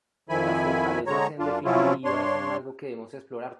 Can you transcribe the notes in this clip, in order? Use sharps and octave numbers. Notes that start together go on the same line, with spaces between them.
F2 D#3 F3 E4 G#5 B5
D3 G#3 C#5 A#5
F#2 D4 F4
C3 F3 F#3 C#4 E4 F4
G2 D4 C#5 C6